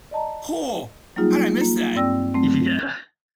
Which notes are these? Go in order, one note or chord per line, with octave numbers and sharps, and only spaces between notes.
D5 D#5 A5 A#5
F#3 G3 A#3 D#4 F4 G#4
A#3 F4
G2 C4 D5 G5 E6 A#6
F#3 A3 C4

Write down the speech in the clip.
Oh, how did I miss that? Yeah.